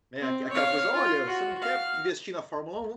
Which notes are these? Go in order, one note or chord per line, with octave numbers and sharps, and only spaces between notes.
C4
C#5 F5
F4
F#4
F5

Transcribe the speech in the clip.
Né? Aquela coisa, olha, você não quer investir na Fórmula 1?